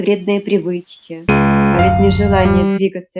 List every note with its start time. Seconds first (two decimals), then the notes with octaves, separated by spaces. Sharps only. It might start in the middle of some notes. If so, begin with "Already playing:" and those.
1.29 C#2 G#3 D#7
1.79 D1 F#2 F5
2.45 G3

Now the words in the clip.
вредные привычки. А ведь нежелание двигаться–